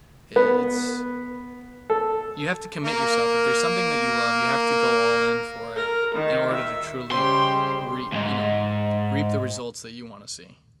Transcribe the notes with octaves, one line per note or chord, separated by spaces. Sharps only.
B3
A4
A#3 A#4
A#4
D#3
E5
C#3 G3 G#3 C5 G5 C6
C#2 G#2